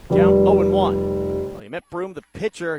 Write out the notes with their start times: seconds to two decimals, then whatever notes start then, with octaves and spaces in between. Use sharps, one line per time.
0.10 F1 G3